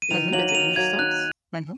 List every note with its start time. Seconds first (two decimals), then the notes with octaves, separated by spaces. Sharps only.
0.02 D#7
0.11 D#3 F7
0.32 F#3 A#3 F#7
0.49 D#7
0.55 D#3 F7
0.76 F#3 A#3 G#6
0.99 D#3 F#6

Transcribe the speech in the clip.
je bent er ingestapt.